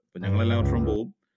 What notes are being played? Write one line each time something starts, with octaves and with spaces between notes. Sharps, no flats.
G2
C#2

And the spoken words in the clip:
അപ്പൊ ഞങ്ങൾ എല്ലാ വർഷവും പോവും.